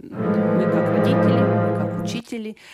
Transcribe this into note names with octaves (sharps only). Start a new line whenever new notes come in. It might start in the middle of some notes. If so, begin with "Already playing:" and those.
A2 E3 F3 G#3